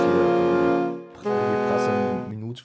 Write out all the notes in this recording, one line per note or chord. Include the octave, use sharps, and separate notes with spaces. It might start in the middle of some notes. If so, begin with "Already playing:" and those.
Already playing: C#3 F3 A#3 C#4 F4
B2 G#3 B3